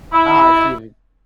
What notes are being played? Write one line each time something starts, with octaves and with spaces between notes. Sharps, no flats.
E4